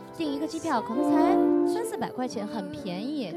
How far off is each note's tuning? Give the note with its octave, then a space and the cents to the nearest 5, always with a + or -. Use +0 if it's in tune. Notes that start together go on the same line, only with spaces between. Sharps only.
D4 +0 F4 +0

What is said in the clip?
订一个机票，可能才三四百块钱，很便宜。